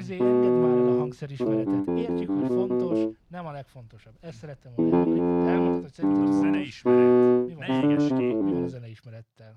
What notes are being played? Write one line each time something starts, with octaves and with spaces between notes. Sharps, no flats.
B2
B2
A2
G2
F2
F2
G2
C3
B2
B2
A2
E2
F2
E2
F2
G2
B2
C3
D3
D3
C3
B2
A2
G2
F2